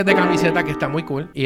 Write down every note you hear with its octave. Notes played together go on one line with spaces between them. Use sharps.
B3 D4 D#4 G4 A4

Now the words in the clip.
es de camiseta que está muy cool y